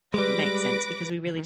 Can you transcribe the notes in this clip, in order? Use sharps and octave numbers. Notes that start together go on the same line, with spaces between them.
G3 G#3 B4 D6 A#6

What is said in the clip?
make sense because we really Mhm.